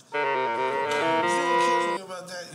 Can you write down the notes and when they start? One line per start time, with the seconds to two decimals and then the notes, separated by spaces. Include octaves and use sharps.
0.13 D3 A#4
0.24 C#3
0.35 C3
0.47 A#2
0.57 C3
0.71 C#3
0.86 D3
1.01 E3 A#4
1.22 F3
1.45 B4